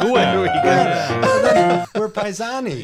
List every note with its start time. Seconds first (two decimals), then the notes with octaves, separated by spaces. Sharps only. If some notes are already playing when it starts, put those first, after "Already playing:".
0.16 F#2 F5
0.47 F#5
0.56 F5
0.63 C#3 F#3 F#5
0.78 F5
1.10 A#2
1.25 C5
1.37 C#5
1.46 D#5
1.56 F3 F5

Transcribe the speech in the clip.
Guerra. we go. Yeah. Well, then we're paisani.